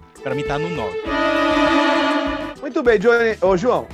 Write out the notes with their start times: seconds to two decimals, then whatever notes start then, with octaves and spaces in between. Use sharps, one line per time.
0.22 A4
1.07 C#4 D4 E4 D#5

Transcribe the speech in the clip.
para mim tá no 9. Muito bem, Johnny, ô, João.